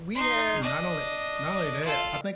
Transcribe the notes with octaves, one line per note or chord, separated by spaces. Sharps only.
D#4 C6
D4 D#5
F4 A4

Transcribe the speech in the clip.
we have, Not only not only that, I think